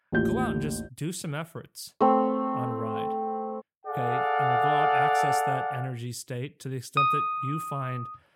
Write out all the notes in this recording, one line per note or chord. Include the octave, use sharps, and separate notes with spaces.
A1 D#2 F4 G4 G6
A3 C4
G#4 A4 D5 F5 F#5
D#6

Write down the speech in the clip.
Go out and just do some efforts on a ride. Okay. You know, go out, access that energy state to the extent that you find